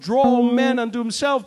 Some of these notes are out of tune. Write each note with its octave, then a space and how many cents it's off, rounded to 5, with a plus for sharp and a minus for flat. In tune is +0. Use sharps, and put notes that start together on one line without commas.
B3 -30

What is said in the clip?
draw men unto himself.